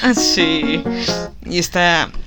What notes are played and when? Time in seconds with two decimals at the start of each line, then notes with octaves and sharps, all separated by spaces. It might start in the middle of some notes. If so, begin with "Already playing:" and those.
0.17 D#4 F#4
0.39 C#4 F4
0.62 A#3 C#4
0.85 F#3 A#3
1.08 F3 G#3